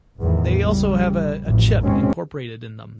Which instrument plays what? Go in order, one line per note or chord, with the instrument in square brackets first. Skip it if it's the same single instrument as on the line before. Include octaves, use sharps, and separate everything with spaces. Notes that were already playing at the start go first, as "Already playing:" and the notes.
[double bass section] G1 E2 A2 D#3
A1 C#3 G3
A1 F2 A2
D#2 G#2 B2 G#3 C4 C#4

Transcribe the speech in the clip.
they also have a, a, chip incorporated in them.